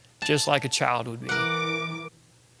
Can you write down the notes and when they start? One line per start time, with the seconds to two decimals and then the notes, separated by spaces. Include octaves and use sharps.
0.22 A5
1.29 E3 A#4 F#5 D6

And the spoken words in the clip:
just like a child would be.